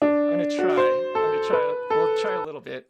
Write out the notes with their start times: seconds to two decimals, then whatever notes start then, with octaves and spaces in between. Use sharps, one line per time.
0.02 D4
0.59 F#4
0.77 C5
1.15 A4
1.53 B4
1.90 A4